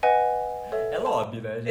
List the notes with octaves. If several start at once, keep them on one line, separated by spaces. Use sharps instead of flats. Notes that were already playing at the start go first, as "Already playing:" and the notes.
B4 D#5 F#5 G#5
A4 C#5 E5
A5